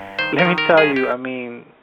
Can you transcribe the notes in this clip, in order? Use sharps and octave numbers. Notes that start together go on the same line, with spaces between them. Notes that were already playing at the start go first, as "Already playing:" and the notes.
Already playing: G2
D#3 C5
A#4
D#3
A#4
G2
G#4
G4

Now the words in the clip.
let me tell you, I mean,